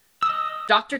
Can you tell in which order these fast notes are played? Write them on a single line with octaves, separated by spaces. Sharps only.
E6 D#6 D#5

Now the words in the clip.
Dr.